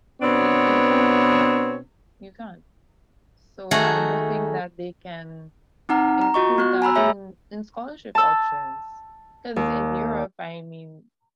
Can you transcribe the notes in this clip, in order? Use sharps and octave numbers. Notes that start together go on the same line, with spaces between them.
B2 B3 C4 D4 C#5
D#3 A3 F#4 G#4
C4 D#4 F#5 A#5 F6
A#5
F4 F#4 D#5 C#6
B3 F#4 F#6
G#5 A#5 B5 E6
A3 G#4 C#5 E5 G#5
A5 E6
D#2